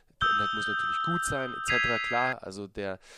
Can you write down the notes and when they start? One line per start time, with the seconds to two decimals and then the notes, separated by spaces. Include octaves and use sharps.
0.21 D#6 E6 G6 G7
1.68 G#6 B6 C7 D#7 F7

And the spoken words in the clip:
der Inhalt muss natürlich gut sein, etc. Klar, also der,